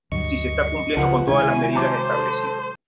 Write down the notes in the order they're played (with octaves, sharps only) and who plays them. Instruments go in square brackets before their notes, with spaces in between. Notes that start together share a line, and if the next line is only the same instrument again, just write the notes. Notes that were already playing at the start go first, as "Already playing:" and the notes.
[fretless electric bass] D2 G2 F#3 [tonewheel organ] D#5 C#6
[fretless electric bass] C#2 C#3 [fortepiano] F3 B4 [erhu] F#5
[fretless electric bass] C3 D#3 G#3 [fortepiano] C#4 [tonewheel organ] E4 [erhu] G#5
[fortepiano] F#3 A5 D6 [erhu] C5
[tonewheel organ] A4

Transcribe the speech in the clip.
si se está cumpliendo con todas las medidas establecidas.